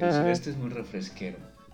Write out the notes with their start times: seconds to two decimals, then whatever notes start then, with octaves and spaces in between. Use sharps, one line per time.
0.01 F3
0.11 D3
0.22 F3